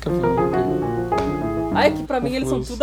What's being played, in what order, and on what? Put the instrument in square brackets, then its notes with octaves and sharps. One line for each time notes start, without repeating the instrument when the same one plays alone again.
[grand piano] F3
F2 A#4
C#3 F3 G#4
F#2 F#4
D3 F3
A#2
F3
F#2 G#4
D3 F3
A2
E3
G2
D#3